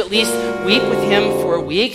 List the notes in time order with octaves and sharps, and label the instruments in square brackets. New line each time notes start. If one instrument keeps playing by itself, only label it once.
[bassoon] A#2 [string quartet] G#3 F#4 [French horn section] A#3 [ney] A#4
[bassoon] F2 [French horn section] D3 G4